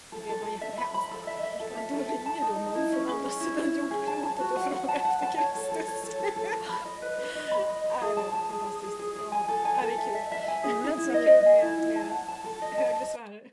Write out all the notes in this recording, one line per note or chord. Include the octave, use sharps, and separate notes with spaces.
A4
A4
A4
E5
B5
B5
A4
E5
E5
A4
E5
A4
A4
A5
D#4
D#4
E4
C#4
G#4
C#4
E4
E4
C#4
G#4
A5
A5
F#4
F#5
F#5
A5
F#5
A5
C#5
A4
A4
C#5
A4
A4
A4
A4
B5
D#5
B4
B4
D#5
B5
D#5
D#5
G#4
A5
A5
G#4
G#4
G#4
G#4
G#4
G#5
A4
G#5
A4
E5
E5
E5
G#5
G#4
G#4
E4
D#5
D#5
G#5
E4
E4
A5
F#5
A5
A4
D#5
A5
D#5